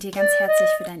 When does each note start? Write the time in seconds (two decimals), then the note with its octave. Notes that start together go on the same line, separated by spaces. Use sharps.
0.17 D5
0.47 D#5